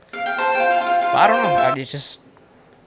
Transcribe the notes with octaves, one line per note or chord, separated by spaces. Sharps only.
F5
G5
C5 A5
G5
F4
F5
F4
F5
F4 F5
C5
G5
F4
E5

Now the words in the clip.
But I don't know. I it's just